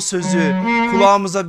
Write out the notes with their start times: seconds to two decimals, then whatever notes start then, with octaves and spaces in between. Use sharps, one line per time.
0.20 F#3
0.64 A#3